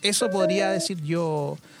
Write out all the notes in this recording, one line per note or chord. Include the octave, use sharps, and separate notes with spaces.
G#4 C#5
E4 D#5
B4 E5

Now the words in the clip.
Eso podría decir yo,